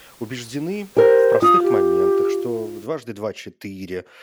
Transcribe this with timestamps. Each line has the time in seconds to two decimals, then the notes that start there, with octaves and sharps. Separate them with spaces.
0.97 G4 A#4 C5
1.42 F4 D#6
1.63 G4